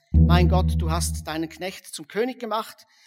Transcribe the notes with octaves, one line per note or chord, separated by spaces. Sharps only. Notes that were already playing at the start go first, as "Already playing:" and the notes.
D#2 E3